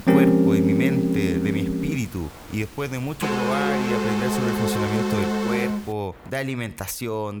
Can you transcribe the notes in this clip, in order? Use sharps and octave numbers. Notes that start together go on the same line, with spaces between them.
F3 G#3 C4 C#4 G4 A#4
G#3 F#4 A4 C5